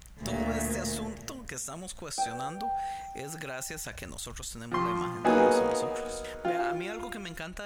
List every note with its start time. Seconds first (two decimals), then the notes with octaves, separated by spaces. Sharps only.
0.18 D2 A#2
2.18 G5
4.71 F3 C6
5.24 F#3 A#3 B3 D#4 F#4 G#4
6.45 F4